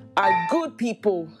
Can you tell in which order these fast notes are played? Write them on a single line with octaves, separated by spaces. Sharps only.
A5 A#6 D7